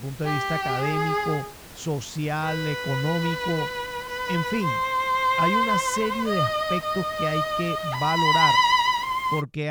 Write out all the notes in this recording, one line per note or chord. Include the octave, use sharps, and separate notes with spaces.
G4
G#4
B4
B4
C5
D#5
D#5
B5
C6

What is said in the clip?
punto de vista académico, social, económico, en fin, hay una serie de aspectos que hay que valorar porque